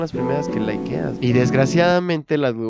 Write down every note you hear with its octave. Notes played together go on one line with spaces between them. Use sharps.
F3 C4 G4 A4 B4
F#3 A3 A#3 D#4 F#4 C#5
C#4 E4
C#3 F3 A3 D#4 F#4 C#5
F3 A3 C4 D4